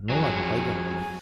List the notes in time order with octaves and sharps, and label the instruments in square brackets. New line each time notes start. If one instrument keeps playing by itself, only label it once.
[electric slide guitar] F2 F#3 [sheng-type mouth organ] G#4 G#5